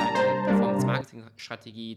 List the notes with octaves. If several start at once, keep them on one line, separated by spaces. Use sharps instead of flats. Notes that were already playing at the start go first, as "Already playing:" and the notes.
Already playing: C3 G3 A#3 D4 A5 A#5
C3 C5
G3 A#3 D4
C3